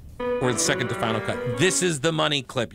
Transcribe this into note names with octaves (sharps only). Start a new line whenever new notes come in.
B3
D3
E3
F#3
G3
A#3
B3
C#4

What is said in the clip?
or the second to final cut, this is the money clip.